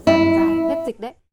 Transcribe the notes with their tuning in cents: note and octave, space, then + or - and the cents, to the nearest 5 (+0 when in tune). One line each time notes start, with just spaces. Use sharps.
E4 -5